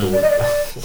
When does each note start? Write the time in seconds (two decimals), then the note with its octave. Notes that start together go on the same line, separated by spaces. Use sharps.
0.13 D5
0.22 D#5
0.30 D5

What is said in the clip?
tuun